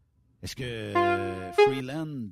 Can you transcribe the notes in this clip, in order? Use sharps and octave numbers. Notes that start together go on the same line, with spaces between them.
F4
G#4